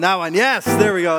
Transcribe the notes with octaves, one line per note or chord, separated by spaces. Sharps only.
G#2 E3 A#3 B3 G4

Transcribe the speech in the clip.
That one. Yes, there we go.